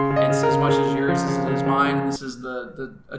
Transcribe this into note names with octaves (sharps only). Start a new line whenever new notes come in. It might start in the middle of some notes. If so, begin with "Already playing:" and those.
Already playing: C#3 C6
C#3
D#5
C#3
A#4
C#3
C#3 A#4
C#3
F3
C#3
C#3
C#3
C#3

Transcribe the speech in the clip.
it's as much as yours as it is mine and this is the, the a